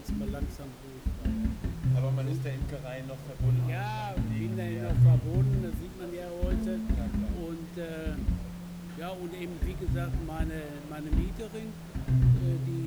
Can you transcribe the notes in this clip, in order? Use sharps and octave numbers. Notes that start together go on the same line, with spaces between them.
G#3
B3
B3
B3
A3
F3
E3
C3
D3
B2
A2
A2
B2
F2
C3
A3
B3
B3
A3
A3
G#3
F3
G#3
F3
F3
G#3
F3
D3
C3
D3
E3
F3
E3
D3
C3
B2
C3